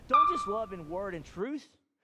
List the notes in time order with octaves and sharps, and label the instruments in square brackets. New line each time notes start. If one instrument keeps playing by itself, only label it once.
[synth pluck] D6